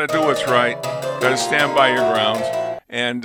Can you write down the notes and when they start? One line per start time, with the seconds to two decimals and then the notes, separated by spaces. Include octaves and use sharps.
0.09 D#3 G#3 D#5
0.22 D5
0.36 C#5
0.47 C#3 E3 D5
0.83 C#3 E3 D#5
1.02 C5 D5
1.21 D3 G3 A#3 F#4 G#4
1.40 F4 G4
1.59 D3 G3 A#3 D#4 F4
1.77 D#4 F4
1.97 A#2 F3 A3 E4 F#4
2.15 F4 G4
2.34 A#2 F3 A3
2.53 E4 F#4